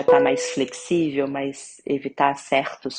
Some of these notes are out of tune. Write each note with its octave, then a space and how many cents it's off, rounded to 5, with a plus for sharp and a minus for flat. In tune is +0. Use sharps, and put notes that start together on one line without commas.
B4 +10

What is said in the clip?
está mais flexível, mas evitar certos